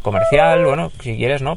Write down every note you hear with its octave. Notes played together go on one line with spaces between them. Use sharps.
E5
D5
C5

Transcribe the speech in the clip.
comercial, bueno, si quieres, ¿no?